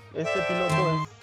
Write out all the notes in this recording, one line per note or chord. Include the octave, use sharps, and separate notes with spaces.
A4 C5 D5 E5 G5
D#3 A5 C6